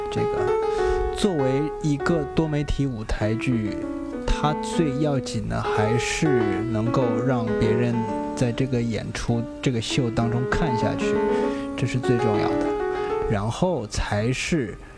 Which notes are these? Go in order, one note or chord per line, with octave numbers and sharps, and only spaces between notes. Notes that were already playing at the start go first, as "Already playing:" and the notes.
Already playing: G#4
G#4
F#4
A4
G#4
F#4
G#4
F#4
E4
E4
D4
C#4
B3
A3
A3
B3
G#4
A4
G#4
F#4
E4
C#4
B3
G#3
F#3
F#3
A3
D4
D4
E4
G#3
G#3
A3
A3
C#4
G#3
A3
B3
C#4
F#4
G#4
E4
D4
G#4
F#4
G#4
A4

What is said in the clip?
这个作为一个多媒体舞台剧，它最要紧的还是能够让别人在这个演出、这个秀当中看下去，这是最重要的。然后才是